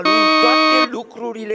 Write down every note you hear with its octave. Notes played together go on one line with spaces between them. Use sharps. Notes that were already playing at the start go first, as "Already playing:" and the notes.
D#4 C#6